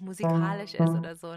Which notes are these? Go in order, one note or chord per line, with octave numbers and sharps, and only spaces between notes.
E3
E3